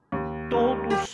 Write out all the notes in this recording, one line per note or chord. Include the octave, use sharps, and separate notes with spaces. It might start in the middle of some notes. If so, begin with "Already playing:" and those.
D#2
D#3 G3
G4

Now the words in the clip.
todos